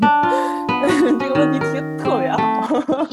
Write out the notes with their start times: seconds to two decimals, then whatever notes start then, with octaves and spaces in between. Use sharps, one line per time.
0.02 D4
0.23 F4
0.69 B3
0.89 F#4
1.20 C#4
1.35 D#3
1.61 A#4
2.05 C4
2.38 A3